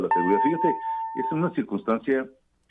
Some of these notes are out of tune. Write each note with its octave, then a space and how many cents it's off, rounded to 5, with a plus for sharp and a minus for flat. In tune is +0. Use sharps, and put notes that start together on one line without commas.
A5 +35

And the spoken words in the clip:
la seguridad, fíjate, es una circunstancia